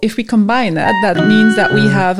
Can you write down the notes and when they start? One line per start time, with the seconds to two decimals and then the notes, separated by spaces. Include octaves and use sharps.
0.85 A#5
1.15 D#3 F3 D#4 F#4 F#6
1.72 C#3